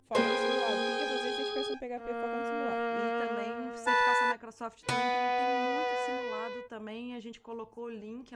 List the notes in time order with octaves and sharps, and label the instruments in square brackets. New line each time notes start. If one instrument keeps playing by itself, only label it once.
[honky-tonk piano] A#3 B4 [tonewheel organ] G#4 [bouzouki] C5 A#5 [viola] G5 G#5
[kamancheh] A#3
[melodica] B4 A5
[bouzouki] B3 [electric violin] B4